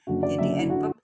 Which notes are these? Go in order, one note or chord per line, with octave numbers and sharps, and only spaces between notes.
F#1 F#2 D3 F#4
D5
F#1 F#2 D3 E5
E4
D3 F#4